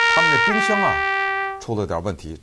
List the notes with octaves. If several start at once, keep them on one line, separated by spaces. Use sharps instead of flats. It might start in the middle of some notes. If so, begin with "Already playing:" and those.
Already playing: A#4
G4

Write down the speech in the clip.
他们那冰箱啊出了点问题。